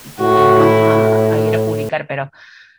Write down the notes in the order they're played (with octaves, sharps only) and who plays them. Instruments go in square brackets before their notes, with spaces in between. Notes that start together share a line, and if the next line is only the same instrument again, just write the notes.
[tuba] A2 [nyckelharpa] F#4
[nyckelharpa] E4